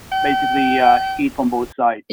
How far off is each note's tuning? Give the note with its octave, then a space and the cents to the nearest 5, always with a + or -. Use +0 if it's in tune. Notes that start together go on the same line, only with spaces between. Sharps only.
G5 -35